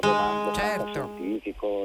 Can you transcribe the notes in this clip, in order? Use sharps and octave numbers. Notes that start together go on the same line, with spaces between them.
G#3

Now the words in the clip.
romanzo certo. fantascientifico,